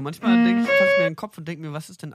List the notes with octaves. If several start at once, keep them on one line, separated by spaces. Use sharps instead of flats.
A#3
C#5